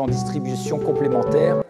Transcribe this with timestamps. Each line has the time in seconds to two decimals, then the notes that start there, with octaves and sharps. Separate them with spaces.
0.08 B2 G3 F#4
0.66 A4
0.81 G4
0.96 A4
1.12 B4
1.26 D3 A3 C#5
1.41 C#5